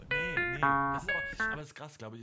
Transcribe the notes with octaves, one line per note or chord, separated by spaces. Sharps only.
B4
F4
C#3
C#5
A3